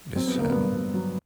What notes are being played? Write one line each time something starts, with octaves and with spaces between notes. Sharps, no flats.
F#3 C4
B3
D3 A#3
G2 B3
G2
F#3